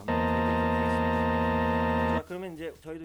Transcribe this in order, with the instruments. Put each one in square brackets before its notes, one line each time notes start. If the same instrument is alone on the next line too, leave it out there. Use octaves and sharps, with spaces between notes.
[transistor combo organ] E2 A#3 C5 D#5 A5 A#5